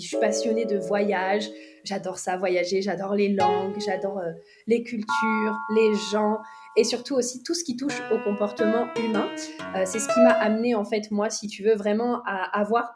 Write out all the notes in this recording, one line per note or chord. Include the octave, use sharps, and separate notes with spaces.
D#4 G4 A4 C#5 D5 E5
G#4
A5 B5 C#6 F6
B3
E4
A#4
D#4
F#2
C#4
E5
F5